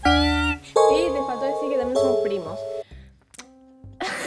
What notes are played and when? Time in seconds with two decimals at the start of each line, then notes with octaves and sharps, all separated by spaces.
0.05 D#2 D4 D5 F#5 F6 B6
0.76 A4 A#4 C5 D#5 G#5 C#6
1.95 G#4 A4 C#5 E5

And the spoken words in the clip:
Y te faltó decir que también somos primos.